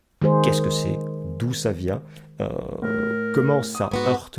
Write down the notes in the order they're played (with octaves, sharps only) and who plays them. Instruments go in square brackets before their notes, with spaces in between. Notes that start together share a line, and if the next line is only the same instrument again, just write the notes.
[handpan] D#3 G#3 G#4 C5
[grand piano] A2 [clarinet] A#4
[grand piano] D#6
[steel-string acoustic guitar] G#2 B3 F#4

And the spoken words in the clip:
qu'est-ce que c'est, d'où ça vient, euh, comment ça heurte